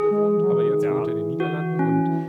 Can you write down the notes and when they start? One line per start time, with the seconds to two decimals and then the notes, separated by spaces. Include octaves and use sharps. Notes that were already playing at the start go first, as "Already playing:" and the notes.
Already playing: G#4
0.11 G#3
0.37 E3
0.43 F#3
0.52 E3
0.63 D#3
1.02 E3
1.40 F#4
1.79 C#4
2.06 E3